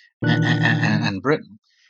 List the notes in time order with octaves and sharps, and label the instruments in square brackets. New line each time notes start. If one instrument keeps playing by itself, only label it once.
[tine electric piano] A#2 D#3 E3 D4 F#6